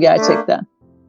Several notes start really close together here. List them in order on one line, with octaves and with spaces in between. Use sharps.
A3 D4 A#3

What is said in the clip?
gerçekten.